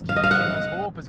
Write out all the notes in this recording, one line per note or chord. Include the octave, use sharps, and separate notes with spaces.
F5
D#5
F5
F#5